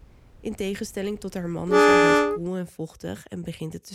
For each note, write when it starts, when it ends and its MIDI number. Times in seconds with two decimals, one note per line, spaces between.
1.69 2.30 62
1.69 2.34 68